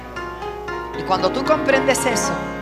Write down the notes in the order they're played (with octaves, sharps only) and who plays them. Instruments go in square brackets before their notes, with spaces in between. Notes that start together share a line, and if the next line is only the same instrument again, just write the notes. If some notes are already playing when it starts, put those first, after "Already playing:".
Already playing: [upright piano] B2 [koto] B3
[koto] F4
G#4
F4
[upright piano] C#3 [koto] B3
[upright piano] B2 D#3
[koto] G#4
[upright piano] C#3
[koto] F4
[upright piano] B2 D#3
[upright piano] C#3 F3 [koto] A#3
[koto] A#3
[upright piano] F3 G#3
[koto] C#4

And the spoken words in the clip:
Y cuando tú comprendes eso,